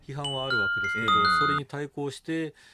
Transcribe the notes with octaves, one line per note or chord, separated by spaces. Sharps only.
F#7
F6
C7
D#6
F#6
D#6